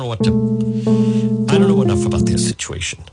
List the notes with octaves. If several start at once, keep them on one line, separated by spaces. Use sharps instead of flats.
B2 G#3 A3 A4
B2 G#3 A3 A4
B2 G3 G#3 G4
F4
A#2 F#3 A3